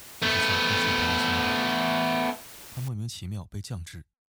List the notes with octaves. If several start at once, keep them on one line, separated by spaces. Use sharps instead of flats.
A3 B3